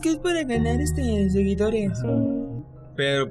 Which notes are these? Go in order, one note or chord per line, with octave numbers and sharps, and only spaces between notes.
D#2 F#4 A#6
A#3 C#4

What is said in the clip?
que es para ganar este seguidores. Pero